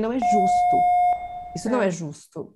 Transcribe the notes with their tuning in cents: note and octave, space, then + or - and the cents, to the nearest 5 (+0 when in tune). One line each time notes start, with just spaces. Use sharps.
F5 +40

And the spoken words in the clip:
não é justo. Isso é. não é justo.